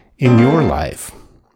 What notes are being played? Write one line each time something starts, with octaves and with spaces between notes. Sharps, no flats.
F2 D3 G3 C4
A#3
A3